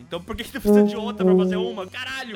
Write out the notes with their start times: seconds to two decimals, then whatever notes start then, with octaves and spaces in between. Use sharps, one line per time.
0.66 G#3
1.20 F#3